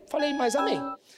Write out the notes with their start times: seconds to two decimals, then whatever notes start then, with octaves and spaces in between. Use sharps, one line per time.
0.19 G#5
0.57 C#4 A#4 D5 G5 B5 E6